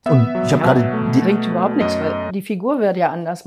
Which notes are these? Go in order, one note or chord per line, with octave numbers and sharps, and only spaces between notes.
B3 E5
F#3
B2
A3
A3
A3
F#2 D#5